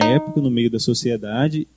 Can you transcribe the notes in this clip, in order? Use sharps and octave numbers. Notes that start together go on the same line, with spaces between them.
D#4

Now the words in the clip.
época, no meio da sociedade,